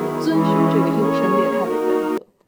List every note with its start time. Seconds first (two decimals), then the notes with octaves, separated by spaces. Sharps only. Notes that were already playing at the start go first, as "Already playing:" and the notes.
Already playing: D#3 F#3 B3 E4 G#4
0.30 E3 G#3 C#4
0.98 A#3 C#4 G#4 C#5
1.66 A#3 D#4 F#4 A#4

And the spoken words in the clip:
遵循这个优胜劣汰的原则？